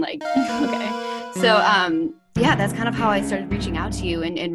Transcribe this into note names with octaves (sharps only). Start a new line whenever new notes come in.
D#4 F5
A#3 B4
F#3 F5
E3 F#3 G#3
C3 E3 F#3 A#3
D2 G#3 C#4
B1 G2 A#2